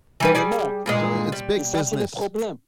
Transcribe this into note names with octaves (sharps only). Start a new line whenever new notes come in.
E3 G3 B4
G3 G#4 D5
G2 A#2 G#3
G3